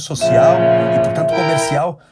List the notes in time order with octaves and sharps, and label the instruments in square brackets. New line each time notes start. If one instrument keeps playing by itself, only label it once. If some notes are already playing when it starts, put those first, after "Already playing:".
[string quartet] A#2 C#3 F3 [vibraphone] E5
[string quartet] E4 A#4 G5